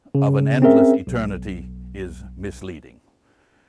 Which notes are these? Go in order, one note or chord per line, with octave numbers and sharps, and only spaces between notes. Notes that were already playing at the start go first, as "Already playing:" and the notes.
C#3
C4 C#4 G#4 A#4 E5
B1